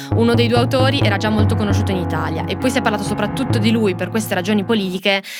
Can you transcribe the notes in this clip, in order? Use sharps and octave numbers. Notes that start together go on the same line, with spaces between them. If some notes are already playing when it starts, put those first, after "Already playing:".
Already playing: C#3
G#2 E3
F#1 A2
E2 A#2
A2 C#3
A2 E3
G#2
F#1
G2
E2
G2 C#3
F#2
F2 E3
F#2
F#1
E2
C#3
E3
F#1
E2
A2 F3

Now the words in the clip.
Uno dei due autori era già molto conosciuto in Italia e poi si è parlato soprattutto di lui per queste ragioni politiche